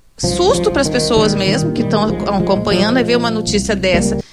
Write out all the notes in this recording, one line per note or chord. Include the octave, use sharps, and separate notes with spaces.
C2 F3
G3
F3
C2
D#3
A#2 D#3 G3
D#3 G3
A#2
D#3 G3
C2 F3 G#3
F3 G#3
A#2
F3 G#3
A#2
C2
C#2 G3 A#3